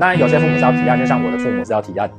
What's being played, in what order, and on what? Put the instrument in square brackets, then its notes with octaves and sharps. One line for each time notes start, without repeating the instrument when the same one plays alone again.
[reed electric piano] D#3 E3 [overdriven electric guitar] B3